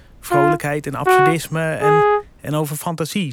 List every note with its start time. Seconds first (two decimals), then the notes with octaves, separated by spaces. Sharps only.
0.31 F4
1.06 F#4
1.82 G#4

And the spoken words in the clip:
vrolijkheid en absurdisme en, en over fantasie.